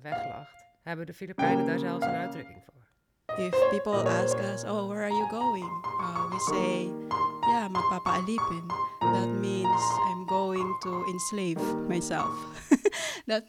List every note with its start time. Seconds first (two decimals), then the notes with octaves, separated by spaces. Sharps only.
0.12 F5
1.38 C#3 G3 A#3 G5
2.02 F5
3.29 D#5
3.53 C5
3.62 C#5
3.92 A#2 G3 A#3 D#5
4.06 C#5
4.19 C5
4.31 C#5
5.11 A#5
5.20 G#5
5.41 A#5
5.62 C6
5.84 C6
5.99 C#6
6.16 C#6
6.32 C6
6.47 D#3 G3 A#3 C#6
7.11 C6
7.43 A#5
7.75 C6
8.06 C#6
8.38 C#6
8.70 C6
9.01 A#2 F3 A#3 A#5
9.64 A#5
9.73 C6
9.82 A#5
9.91 C6
9.98 A#5
10.28 A#5
10.56 C#6
10.61 C6
10.83 C#6
10.93 C6
11.56 D#3 G3 A#3
12.19 C#6